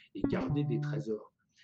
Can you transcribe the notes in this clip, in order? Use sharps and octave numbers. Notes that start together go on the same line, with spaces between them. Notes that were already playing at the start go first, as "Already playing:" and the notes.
C#4
F#3
C4
D3